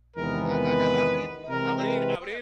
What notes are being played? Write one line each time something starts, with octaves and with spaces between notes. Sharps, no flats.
E2 C3 D#3 G#3 B3 A#4
B4
C3 E3 G#3 C4 A#4
B4